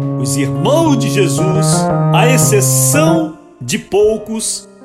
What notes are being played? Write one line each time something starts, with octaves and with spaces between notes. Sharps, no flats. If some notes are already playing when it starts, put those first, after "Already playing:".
Already playing: C#3
C#3
D#3
D#3
F3
D#3
C3
D#3
F3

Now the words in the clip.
os irmãos de Jesus, à exceção de poucos,